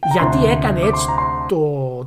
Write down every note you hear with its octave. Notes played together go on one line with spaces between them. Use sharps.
G5
A#5
D2 C3 F3 D4 C6
D6
C6
A#5
C6